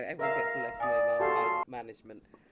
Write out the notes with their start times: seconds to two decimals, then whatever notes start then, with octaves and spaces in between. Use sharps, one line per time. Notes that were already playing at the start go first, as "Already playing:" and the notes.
0.19 A#4 E5 F5 A#5
0.80 D5 G#5 D#6
1.20 F#4 G4 A4 F5 C6